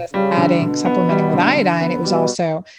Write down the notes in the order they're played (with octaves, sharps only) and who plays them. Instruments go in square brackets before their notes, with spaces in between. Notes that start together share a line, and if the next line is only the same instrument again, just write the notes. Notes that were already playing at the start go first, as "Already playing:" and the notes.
[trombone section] C#3 [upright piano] G3
[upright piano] D3
[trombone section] B2 [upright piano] D3
[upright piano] B3
G3
D3
D3
B3
[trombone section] B2 [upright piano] G3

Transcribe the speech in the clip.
just adding supplementing with iodine, it was also